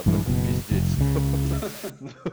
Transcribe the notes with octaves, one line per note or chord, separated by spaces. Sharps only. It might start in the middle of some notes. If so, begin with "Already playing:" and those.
A#1 G2 E3 G#3
F#1 B2
F1
C#2 C#3